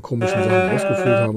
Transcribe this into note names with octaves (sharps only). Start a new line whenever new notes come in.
F#3
G3
F#3
F#3
G#3
G3
F#3
G3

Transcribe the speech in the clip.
komischen Sachen ausgefüllt haben,